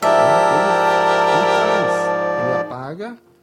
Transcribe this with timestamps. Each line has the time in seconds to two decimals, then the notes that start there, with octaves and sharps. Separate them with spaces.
0.02 G#2 F3 E4 G4 A#4 D5 E5 A5